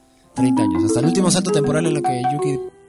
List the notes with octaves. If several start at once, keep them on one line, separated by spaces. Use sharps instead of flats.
C4
D#4
E4
A4
B3
G3
G#4
B3
F4
F#5
F#5
F#4